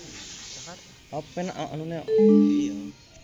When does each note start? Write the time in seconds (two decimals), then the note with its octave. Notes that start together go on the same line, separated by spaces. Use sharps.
2.08 A4
2.18 G#3
2.29 D4